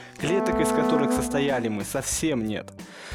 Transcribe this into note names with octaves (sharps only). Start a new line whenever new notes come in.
A3 B3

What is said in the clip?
клеток из которых состояли мы совсем нет.